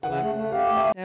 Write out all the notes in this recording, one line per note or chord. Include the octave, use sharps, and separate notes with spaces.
C#3 F#5
A3
A3
G4 F5
A3
E5